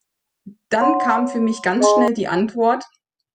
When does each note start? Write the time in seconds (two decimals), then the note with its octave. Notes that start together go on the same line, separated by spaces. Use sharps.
0.81 C#5 F#5 C6
1.80 G#4 D#5 G#5 C6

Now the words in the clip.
dann kam für mich ganz schnell die Antwort,